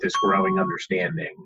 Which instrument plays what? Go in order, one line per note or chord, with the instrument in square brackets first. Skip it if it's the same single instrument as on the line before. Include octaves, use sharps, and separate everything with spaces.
[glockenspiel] C#6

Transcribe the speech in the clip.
this growing understanding.